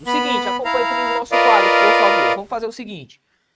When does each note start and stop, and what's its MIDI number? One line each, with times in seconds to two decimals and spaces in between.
0.07 0.57 59
0.07 0.57 83
0.65 1.17 64
0.65 1.17 77
0.65 1.17 82
1.32 2.32 65
1.32 2.32 70
1.32 2.32 71
1.32 2.32 74
1.32 2.32 75
1.32 2.32 77